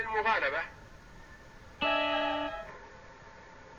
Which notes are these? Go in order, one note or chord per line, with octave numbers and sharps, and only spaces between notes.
D4 D#5 E5 G#5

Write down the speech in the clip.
المغالبة.